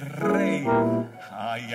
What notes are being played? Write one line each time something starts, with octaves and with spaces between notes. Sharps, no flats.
G3 A#3 C#4 E4 G#4
A#2 G3 B3 E4 G4 A#4